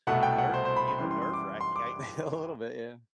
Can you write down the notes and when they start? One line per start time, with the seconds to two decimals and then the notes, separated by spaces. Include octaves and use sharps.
0.07 C2 B2 A3 F#5
0.23 G5
0.38 F#5
0.54 C5
0.65 C5
0.76 B5
0.87 B5
0.98 F#2 E3 G3 C6
1.11 C6
1.22 C6
1.34 D6
1.61 C6
1.76 D6